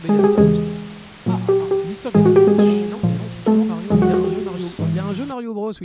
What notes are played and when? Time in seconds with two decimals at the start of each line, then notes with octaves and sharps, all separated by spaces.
0.09 G#3 G#4
0.19 G4
0.23 G#3 G#4
0.38 E2 C#3 E3 G#3 G#4
1.26 A#2 F#3
1.49 G4
1.71 G4
2.15 A2 E3 G#3 G#4
2.26 F#4
2.36 G4
2.47 G#3 G#4
2.58 G#3 G#4
3.03 A#2 F3
3.46 A3 A4
3.90 E2 C#3 F#3 G#3 G#4
4.02 F#4
4.14 F#4
4.24 G4
4.79 G#2 E3